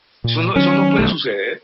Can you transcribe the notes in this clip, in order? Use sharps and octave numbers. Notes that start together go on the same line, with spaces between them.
A#2
D#3 F#3 C#4
B1 A3